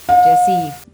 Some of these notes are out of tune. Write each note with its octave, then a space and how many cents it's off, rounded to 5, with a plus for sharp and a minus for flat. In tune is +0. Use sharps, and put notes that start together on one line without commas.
F5 +45